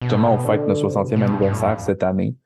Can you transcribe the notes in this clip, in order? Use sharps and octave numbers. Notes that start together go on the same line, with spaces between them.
B2
A2
B2
D3
C3
B2
B2
G2
G2
A2
F2